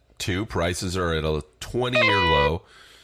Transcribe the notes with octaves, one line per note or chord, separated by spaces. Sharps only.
D#5
C5
B4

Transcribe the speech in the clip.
Two, prices are at a 20 year low.